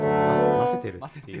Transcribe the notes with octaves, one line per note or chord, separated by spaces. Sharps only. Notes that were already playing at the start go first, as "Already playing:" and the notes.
Already playing: D2 D3 F#3 A3
B3